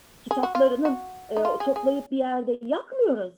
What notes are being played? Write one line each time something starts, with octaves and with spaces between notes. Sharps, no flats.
G#4
F#4
F4
F#4
D#4
F4
G#4
G#4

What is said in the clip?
Kitaplarının e, toplayıp bir yerde yakmıyoruz.